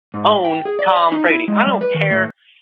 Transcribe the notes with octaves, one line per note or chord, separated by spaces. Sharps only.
G#2
G5
G#4
D5
G#5
D#4
E4
G#3
G3
B4
D#3
A2